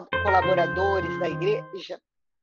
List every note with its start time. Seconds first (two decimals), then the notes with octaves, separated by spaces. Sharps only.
0.13 F2 C5
0.28 A#4
0.42 C#3 F3 C4 F4 C5
0.57 C5
0.72 F2
1.01 C#3 F3 C4 F4
1.31 D#3